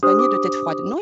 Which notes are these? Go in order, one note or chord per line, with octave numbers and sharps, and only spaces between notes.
D4 G4 C5 D#6
D6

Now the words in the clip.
panier de têtes froides. Non,